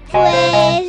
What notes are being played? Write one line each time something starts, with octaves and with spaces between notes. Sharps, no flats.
C2 D#5 G#5
C2 C5 F5
C2 D#5 G#5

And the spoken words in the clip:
Pues